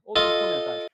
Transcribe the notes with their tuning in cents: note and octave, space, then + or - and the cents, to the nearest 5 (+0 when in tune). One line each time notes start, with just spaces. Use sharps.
F4 +0 A4 -10 D#5 -5